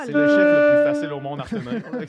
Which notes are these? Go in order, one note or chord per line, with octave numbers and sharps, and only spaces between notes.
D4